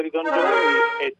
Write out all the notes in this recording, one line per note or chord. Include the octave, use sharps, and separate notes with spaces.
D#4
C#4
B4
G#4
A#4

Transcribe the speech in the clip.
di Don Giovanni è